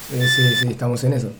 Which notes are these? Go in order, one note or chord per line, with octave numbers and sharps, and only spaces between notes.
A6